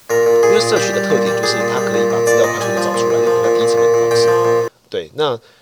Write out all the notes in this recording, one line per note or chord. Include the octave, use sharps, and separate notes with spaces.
A#2 A#4
A#2
A#2 G#4
A#2
G3 G4
G3
A#2
G3
G3 G#4
A#2
G3
A#2
A#2
A#2 D5
A#2 D#5
G3 G#5
F3
A#2
A#2
F3
A#2
A#2
A#2
A#2
A#2 G5
F3
A#2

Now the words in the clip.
因为 search 的特点就是它可以把资料快速的找出来，用比较低成本的方式。对，那